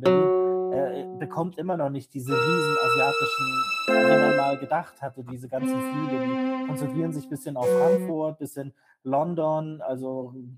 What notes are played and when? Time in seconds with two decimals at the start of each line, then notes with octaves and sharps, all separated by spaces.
0.05 F#3
2.31 A#4 E6
3.88 A3 C4 F4 C5
5.59 C4
7.63 F#3 B4